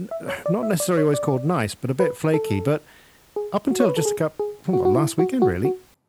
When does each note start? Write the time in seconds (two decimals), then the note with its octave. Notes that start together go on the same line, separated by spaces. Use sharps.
0.11 E5
0.29 C#5
0.46 D5
0.63 E5
0.80 D5
0.97 C#5
1.14 D5
2.00 B4
2.34 A4
3.36 G#4
3.71 F#4
3.80 C#5
3.89 B4
3.97 A4
4.05 G#4
4.40 G#4
4.73 F#4
4.85 F#4
4.96 E4
5.19 F#4
5.42 F#4
5.65 F#4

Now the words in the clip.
not necessarily always called nice, but a bit flaky. But up until just a couple, well, last weekend, really,